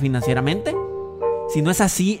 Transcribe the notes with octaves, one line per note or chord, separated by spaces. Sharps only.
A#4 D#5 G5 C6
G4 C5 G5 C6
A#4 D5 A5 C6